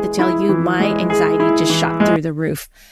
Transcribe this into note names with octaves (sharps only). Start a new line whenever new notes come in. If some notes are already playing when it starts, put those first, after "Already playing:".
Already playing: E3 G#3 G#4
E4
E3
G#3
G#4
E4
E3
G#3